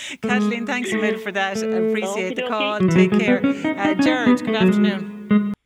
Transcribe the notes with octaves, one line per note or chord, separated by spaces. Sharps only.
A3
G#3
A3
A3
F#3
E3
F#3
G#3
B3
C#4
D#4
D#4
C#4
D#4
B3
A3
F#3
G#3
G#3